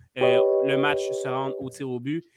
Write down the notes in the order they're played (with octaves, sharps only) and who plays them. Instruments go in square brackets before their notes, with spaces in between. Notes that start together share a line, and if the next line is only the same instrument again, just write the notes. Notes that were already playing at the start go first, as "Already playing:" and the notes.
[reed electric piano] G4 B4 C#5 D#5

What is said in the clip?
euh, le match se rende au tir au but.